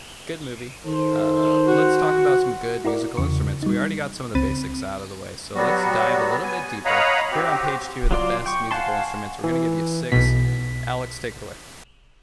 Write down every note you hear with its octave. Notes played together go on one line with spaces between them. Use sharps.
D#3 A4 C5
F#4
E4 F#4 A#4 D5
E2 C#3 C#6
G3 D#4
C#2 C4 B5 A6 D#7
F#3 G3 B3 F#4
B3 G#5
C#5 D#5 F5 F#5 A#5 B5
C4 F#4 G4
F#3 F4 D5 C6
G5 C#6
F5 F#5 G#5 A5 C6
E3
B1 B2 B6